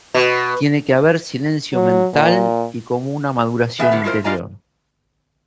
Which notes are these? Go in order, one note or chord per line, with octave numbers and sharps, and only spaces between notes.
B2
F#3
A#2
F3 G#3 B3 E5 G#5
A2 D3 G3 B3
G#3 E4 F4 A#4 C5
A2 F4 D5 D#5 G#5 A#5